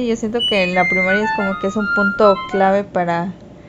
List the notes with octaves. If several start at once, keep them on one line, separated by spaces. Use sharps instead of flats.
F#7
D#7
C7
F#6
A5
F5
D#6
F6
E6
C6
F#5